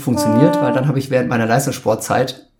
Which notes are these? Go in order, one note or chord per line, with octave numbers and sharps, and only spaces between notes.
D4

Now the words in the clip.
funktioniert, weil dann habe ich während meiner Leistungssportzeit